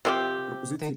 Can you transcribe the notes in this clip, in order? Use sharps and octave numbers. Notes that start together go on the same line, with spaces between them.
C3 F3 C4 G4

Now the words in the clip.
пропозиції.